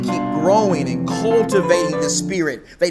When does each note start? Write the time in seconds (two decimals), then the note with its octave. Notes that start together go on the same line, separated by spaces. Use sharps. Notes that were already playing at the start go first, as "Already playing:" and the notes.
Already playing: C2 B2
0.08 D4 F4
0.69 F2 C3 E3
1.11 F4 A4
1.30 F4 A4
1.51 F2 D3 F3 C5
1.63 B4
1.73 A4 C5
1.93 B4 D5